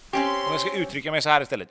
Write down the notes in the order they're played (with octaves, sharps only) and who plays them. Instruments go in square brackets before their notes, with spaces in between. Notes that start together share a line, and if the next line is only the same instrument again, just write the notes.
[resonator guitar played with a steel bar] C4 C#4 G4 [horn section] C6